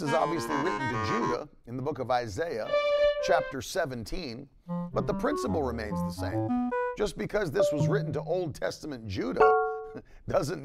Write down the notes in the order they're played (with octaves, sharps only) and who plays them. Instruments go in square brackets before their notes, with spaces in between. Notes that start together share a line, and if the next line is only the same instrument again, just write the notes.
[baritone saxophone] A#3
D3
A#2
D#2
G#2
D#4
A2
A2
E2
[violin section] D5
C5
[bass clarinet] F3
C3
G3
F#4
F#2
D#2
F3
F#2
A2
B3
B4
[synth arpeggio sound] D5
D#3
A4 F#5 C#6 F6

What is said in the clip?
is obviously written to Judah in the book of Isaiah, chapter 17. But the principle remains the same. Just because this was written to Old Testament Judah doesn't